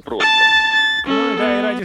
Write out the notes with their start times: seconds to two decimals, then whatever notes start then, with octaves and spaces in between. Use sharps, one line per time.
0.20 A5 A6
0.73 A6
1.07 C#4 A4
1.39 B3